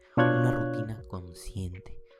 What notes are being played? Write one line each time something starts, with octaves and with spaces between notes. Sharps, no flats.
B2 D4 F4 C#5 F#6 G#6